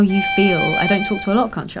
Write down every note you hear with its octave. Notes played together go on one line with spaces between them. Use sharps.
G5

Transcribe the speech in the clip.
you feel. I don't talk to a lot of country